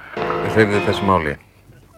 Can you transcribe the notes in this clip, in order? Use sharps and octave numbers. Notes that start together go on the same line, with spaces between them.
A1 G#3 F4 A4 B4
F2 F3 F4 C5 D#7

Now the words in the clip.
Hreyfði þessu máli?